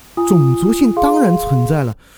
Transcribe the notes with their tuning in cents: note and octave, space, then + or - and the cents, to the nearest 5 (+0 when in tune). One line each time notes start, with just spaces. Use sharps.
F4 -30 G#5 -15 D#6 +0
G#4 +5 F5 +10 C6 +0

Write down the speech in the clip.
种族性当然存在了，